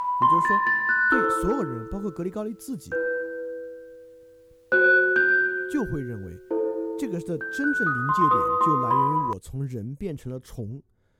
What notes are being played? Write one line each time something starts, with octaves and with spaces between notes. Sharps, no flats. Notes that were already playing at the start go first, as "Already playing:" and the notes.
Already playing: B5
C6
A6
A6
F#6
E4 A4 C5 E6
E4 B4 G6
F#4 C5 F#6
G6
E4 A4 C5
G6
F#6
D#6
C6
C6
E4 B4 D#6
C6
B5